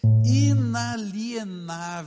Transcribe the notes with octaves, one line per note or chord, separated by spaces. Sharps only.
A2